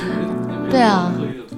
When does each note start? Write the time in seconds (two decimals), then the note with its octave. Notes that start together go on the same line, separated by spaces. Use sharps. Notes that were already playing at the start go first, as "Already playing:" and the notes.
Already playing: B2 F#3 D4 D6
0.09 A3
0.29 B2
0.49 D4
0.68 F#3
0.88 A3
1.07 B2